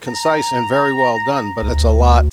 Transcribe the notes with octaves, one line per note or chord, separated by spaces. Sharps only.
A#5
D2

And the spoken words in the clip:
concise and very well done, but it's a lot